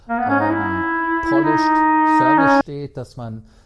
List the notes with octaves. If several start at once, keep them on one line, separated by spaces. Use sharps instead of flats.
A#3
B3
C#4
D#4
E4
E4
D#4
C#4